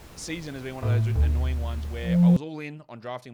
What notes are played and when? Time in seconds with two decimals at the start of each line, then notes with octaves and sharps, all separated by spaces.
0.83 A2
1.16 D2
2.04 F3